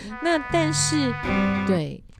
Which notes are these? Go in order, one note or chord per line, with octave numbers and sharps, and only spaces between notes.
B3
G#2 D3
G2 G3 C4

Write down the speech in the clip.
那但是对。